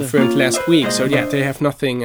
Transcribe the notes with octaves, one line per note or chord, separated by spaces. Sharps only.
A#3 C#4 F4
B4 C5 D#5 E5
C2 A#2 G#3 E4 C5 D#5
D4 C5 D#5 E5